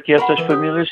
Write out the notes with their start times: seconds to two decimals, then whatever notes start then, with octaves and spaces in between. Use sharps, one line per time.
0.18 A#4 F#5 A#5 B5 C#6
0.38 E3 A#4 B4
0.50 G4 C#5 D#6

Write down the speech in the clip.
que essas famílias